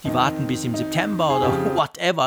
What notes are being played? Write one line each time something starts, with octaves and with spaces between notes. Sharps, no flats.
F2 D#3 D#4
D#4
G#4
F2 C#3 F3 G4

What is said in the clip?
Die warten bis im September oder whatever.